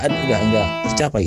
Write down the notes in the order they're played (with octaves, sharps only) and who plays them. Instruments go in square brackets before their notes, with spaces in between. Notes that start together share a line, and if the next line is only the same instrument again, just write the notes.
[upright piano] A1 A2 E3 [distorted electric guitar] E4
[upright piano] A2